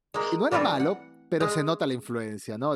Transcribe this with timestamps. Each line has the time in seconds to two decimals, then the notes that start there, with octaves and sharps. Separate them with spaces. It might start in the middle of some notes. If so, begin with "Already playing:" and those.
0.14 G#3 A#3
0.52 E3 G3 A3 C4 F4
0.80 F#5
1.40 G#3